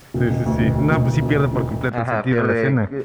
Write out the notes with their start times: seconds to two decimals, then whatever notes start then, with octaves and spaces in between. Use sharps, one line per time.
0.14 E1
0.31 E1
0.46 D2
0.60 E1
0.76 D2
0.91 E1
1.06 E1
1.23 E1
1.37 E1
1.53 E1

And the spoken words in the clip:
Sí, sí, sí. No, pues sí pierde por completo el sentido de la escena.